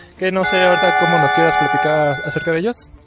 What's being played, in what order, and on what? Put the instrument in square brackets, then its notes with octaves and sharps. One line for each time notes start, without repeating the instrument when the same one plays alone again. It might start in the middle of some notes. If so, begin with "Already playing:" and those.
[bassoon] G#4 [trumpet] D5 [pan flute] F#5 [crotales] F#6 C7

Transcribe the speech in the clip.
que no sé ahorita cómo nos quieras platicar acerca de ellos.